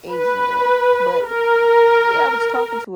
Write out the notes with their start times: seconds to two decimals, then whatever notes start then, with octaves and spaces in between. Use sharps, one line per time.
0.12 B4
1.28 A#4